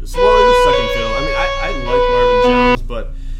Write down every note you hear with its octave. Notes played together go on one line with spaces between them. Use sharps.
B4
C#5
B4
B3